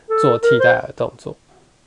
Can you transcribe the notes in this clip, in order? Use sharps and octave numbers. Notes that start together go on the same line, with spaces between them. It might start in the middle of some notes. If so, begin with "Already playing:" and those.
A4
A#4
C5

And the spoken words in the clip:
做替代的动作。